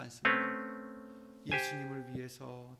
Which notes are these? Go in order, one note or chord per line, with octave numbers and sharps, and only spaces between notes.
A3 C4 C#4 B4 C#5
G4 C5 G#5